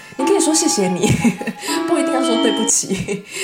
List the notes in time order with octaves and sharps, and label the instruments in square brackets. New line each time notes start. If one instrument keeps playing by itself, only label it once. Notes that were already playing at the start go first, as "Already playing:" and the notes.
[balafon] E4 F#4 A5 [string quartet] G#5
[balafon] F#4
[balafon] D4 F4 [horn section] E4
[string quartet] C#4 A#4 [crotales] E6 G7